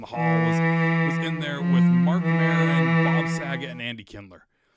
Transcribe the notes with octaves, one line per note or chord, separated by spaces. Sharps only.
E3
F3
E3